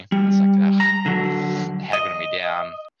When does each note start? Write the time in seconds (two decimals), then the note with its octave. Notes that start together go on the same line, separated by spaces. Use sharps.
0.12 G3
0.80 A#5
1.06 D3 F#3
1.93 D#5